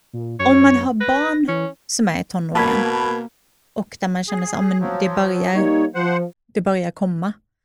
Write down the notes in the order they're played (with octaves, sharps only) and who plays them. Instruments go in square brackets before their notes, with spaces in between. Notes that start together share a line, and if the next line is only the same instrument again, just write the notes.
[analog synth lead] A#2
[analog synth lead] F#2 [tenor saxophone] C#5
[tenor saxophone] B4 [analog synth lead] A#6
[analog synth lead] E3 [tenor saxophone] C#4
[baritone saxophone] B2 [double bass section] A#3 [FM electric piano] A5 B5 G#6
[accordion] G#4
F3 F#3
[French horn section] G3 A#3 D#4 [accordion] C#5
[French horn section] F3 [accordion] C5 F#5